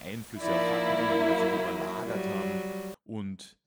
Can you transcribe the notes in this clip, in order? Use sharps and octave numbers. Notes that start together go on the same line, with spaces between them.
F3 A#3 D#4 E4 D5
F#3
F#3 G3